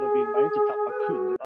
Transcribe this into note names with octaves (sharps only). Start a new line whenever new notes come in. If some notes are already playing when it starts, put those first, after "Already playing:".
Already playing: G#4
B4
G#4
F#4